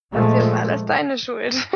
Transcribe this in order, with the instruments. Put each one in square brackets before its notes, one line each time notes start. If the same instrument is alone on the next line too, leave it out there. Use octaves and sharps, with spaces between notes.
[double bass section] A#2 F3 G#3 A3